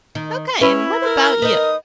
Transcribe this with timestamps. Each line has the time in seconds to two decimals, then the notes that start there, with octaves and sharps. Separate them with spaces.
0.15 D#3
0.61 C#4 E4 B4
1.05 A#4
1.42 D#4 B4 D#6